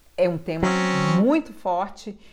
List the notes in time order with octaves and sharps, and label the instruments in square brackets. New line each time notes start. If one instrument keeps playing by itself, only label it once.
[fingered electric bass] F#3 [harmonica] C4 C#4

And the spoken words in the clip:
é um tema muito forte